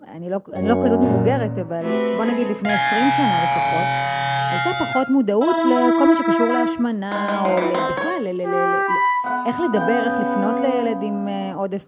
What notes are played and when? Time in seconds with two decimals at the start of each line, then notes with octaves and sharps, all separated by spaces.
0.55 F#2 C#5
1.02 E2 A#2 C#4
1.79 A3 C4 F#4 G4 B4 E5
2.19 G#3 C4 G#4 A4 B4
2.65 F5 G#5
5.41 E4
7.12 G#3
7.28 G#3
7.45 F3
7.57 E3
7.74 C4
7.97 C#5
8.45 G4
8.88 B5
9.24 B3 F#5
9.72 C#3 B3 G5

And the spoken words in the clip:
אני לא, אני לא כזאת מבוגרת, אבל בוא נגיד לפני 20 שנה לפחות, הייתה פחות מודעות לכל מה שקשור להשמנה, או בכלל, איך לדבר, איך לפנות לילד עם אה, עודף